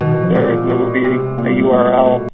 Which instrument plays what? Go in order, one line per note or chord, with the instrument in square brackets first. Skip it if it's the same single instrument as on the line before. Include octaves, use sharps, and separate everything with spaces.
[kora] B2 [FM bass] D#3
[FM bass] E3
F3
[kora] A#2 [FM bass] G#3
[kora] B2
C3
[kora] A#2 [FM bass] A#3
[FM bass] G3
G#3
A3
[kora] B2 [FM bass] A3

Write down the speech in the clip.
there, there will be a URL.